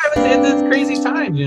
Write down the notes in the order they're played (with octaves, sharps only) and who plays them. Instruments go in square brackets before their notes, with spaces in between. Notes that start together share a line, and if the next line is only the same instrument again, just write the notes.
[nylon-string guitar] G3 A#3 C4 D4 B4 F5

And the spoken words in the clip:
it was, it's, it's crazy times, you